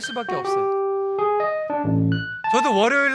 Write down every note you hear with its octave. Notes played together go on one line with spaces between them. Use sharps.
G6
F#4
G4
G#4
D#5
D4
A1
F#6
A5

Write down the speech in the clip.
수밖에 없어요. 저도 월요일